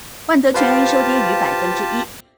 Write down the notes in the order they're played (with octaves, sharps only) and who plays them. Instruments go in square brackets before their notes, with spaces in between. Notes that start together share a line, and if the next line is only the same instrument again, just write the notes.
[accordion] F4 G4 A5 [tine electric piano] B4 C5 F5